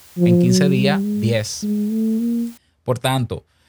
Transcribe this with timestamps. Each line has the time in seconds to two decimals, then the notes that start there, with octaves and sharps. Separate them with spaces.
0.18 F3
0.47 F#3
0.75 G3
1.04 G#3
1.63 G#3
1.91 A3
2.19 A#3